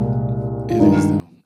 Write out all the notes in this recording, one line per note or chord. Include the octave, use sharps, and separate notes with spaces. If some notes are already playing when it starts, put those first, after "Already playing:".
Already playing: C2 A#2 G#3
F4
G2 D#3 G#3 D#4